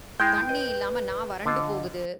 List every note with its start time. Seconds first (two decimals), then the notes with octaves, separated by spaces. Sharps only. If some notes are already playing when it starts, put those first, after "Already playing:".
0.20 G#3 E4 G5
0.49 B4 D#5
1.45 D3 F4 D#5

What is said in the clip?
தண்ணி இல்லாமல் நான் வறண்டு போகுது.